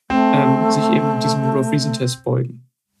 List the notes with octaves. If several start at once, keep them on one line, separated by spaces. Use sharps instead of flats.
A3 C4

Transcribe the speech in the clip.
ähm, sich eben diesem Rule of Reason Test beugen.